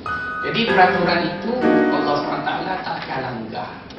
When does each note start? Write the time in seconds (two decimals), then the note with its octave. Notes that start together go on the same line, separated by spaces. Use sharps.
0.06 D#6 F#6
0.68 F3 G3 G#6
1.61 A#3 D4 D#4 F#4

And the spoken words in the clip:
Jadi peraturan itu Allah SWT tak akan langgar.